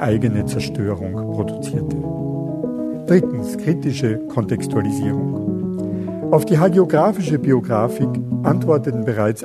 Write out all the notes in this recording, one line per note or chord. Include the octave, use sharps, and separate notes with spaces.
C#2
B2
C#2
A3
E3
E3
A3
A2
E3
A3
C#3
D#2
C#3
E3
C#3
E3
D#4
B3
D#4
D#3
B3
B3
G#3
G#3
C#3
C#3
D#4
D#4
C#4
F#3
C#3
C#4
C#3
C#3
F#3
G#2
F#3
F#3
G#2
F#3
E4
D#3
A3
D#3
A3
D#3
F#3
F#4
B3
F#3
F#3
F#4
A3
B2
B2
B2
B2
A3
A3
A3